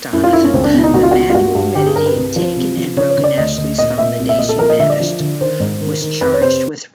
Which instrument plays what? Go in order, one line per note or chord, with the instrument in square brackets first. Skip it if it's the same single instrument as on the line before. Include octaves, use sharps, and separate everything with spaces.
[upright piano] F#2 E4
F4
F#2 E4
C#4
C#2 C4
D4
B2 E4
D#4
C#2 F#4
F4
B2 F#4
F4
G2 F#4
G2
D3 G4
G#4
G2 A#4
B4
C2
F3
C3
F3
C#3 C#5
C#5
C#3
D5
D2 D#5
D2
A#2 D#5
A#2 E5
C2
E5
A#2 D#5
A4
F3 A#4
D#5
D3 E5
D5
F3
D3
D#3 C5
G#2
D#3
D#3
F2 B4
C#5
C3 C5